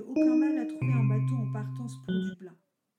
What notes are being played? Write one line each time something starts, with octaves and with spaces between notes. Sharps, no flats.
D#4
C3
F#3